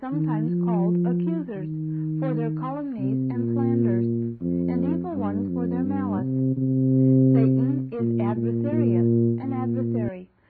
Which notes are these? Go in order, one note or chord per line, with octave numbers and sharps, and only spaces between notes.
D#3
F3
D#3
C3
A#2
F2
G2
F2
G2
C3
C3
A#2
A#2
A#2
A#2